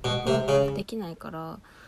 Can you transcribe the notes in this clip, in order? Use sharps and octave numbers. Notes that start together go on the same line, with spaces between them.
B2
C3
C#3